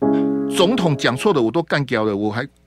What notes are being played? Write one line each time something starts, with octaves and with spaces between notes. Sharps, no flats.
C#3 G#3 C#4 E4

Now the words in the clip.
总统讲错的我都干掉了，我还